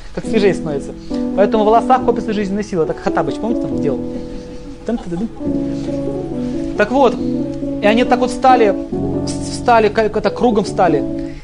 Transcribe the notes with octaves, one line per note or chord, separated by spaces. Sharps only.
G#2 E3 B3
B3 D4
B3
C#4
B3 D4
E2 B2
F#4 A4
E4 G#4
D4 F#4
C#4 E4
E2 B2 B3 D4
D4
C#2 C#3 E3 C#4
C#4
G#4
F#4
E4
B3 D4
C#4 E4
F#4 A4
B3 D4
E2 C#3 E3 B3
D4
C#4
C#4
C#4
B3 D4
C#4 E4
F#2 C#3 E3 F#4
G#4
D4 F#4
B4
A4
G#4
D2 D3 D4 F#4
C#4 E4
C#4 E4